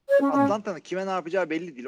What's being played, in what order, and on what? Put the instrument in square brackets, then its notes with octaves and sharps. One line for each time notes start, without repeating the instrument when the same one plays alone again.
[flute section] C#5
C#4
C#4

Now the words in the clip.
Atlanta'nın kime ne yapacağı belli değil.